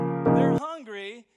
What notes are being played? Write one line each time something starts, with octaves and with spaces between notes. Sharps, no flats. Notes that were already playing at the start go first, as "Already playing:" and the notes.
Already playing: C#3 F3 A#3
C#3 F3 A#3 D#4